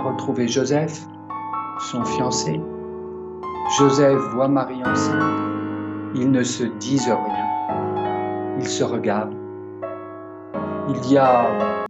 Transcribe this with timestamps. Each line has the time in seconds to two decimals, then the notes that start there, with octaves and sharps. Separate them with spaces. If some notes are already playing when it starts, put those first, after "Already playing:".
Already playing: G#2 E3 C4 G#5 A5 C6
1.30 A5 C#6
1.53 C#6 E6
1.76 C#6 E6
2.01 E2 D#3 F#3 A3 A5 C#6
3.43 C6
3.55 A5
3.65 G#5 C6
3.78 C#6 E6
4.13 C6 D#6
4.85 G#2 D#3 A3 C4 D#6 F#6
5.12 F#6
5.20 C#6 E6
6.98 F#5 A5
7.30 G#5
7.34 F#5 A5
7.69 G#2 D#3 F#3 E5 G#5
7.96 G#5
8.05 D#5 F#5
9.82 C#5 E5
10.54 F#2 D#3 G#3 C#4
11.24 C5 D#5
11.42 G#4 C5
11.60 C#5 E5